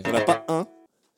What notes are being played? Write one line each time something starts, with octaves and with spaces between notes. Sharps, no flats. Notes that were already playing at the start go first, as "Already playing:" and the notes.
F#2
G#2
A2